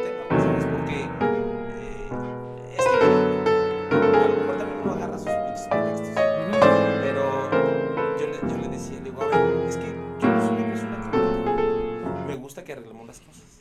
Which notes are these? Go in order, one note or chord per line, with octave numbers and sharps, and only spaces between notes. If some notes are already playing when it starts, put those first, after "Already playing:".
Already playing: B3 A4 B4
E2 C3 D#3 F#3 A3
B2 G3 A#3 G#4 A#4
B2 G#3 B3
C5
B4
A#4
F#2 D3 F#3 B3 A4
A4
G2 D3 F#3 A3 C4 A#4
A4
G#4 A#4
F#2 D#3 G3 A#3
D#5 F5
A2 E3 G#3 D5 E5
C#5 D#5
C#5
G#2 E3 A3 C4 C5 D5
C#3 E3 A3 C4 A#4 C5
A4 B4
F2 C3 E3 G3 A#3
A4
F2 C3 E3 G#4 A#4
A2 F#3 A#3
A#2 F#3 A3 C4 A4
G#4
A4
F#2 C#3 F3